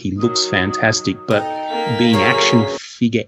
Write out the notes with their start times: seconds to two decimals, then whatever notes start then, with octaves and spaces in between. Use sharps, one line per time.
0.19 D#3 F#3 D#6
1.31 D#4 A4 G5
1.71 A#3 B6
2.13 D3 F#3 B3 C#4 G#4 A#4 C#6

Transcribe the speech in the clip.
he looks fantastic, but being action figure